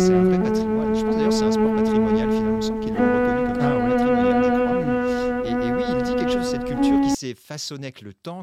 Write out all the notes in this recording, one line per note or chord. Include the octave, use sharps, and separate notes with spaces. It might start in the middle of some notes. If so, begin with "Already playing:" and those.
Already playing: F#3
A3
B3
B3
B3
B3
C#4